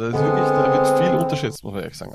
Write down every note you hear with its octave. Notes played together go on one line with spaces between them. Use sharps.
D3 G#3 B3 C4 A4 F#5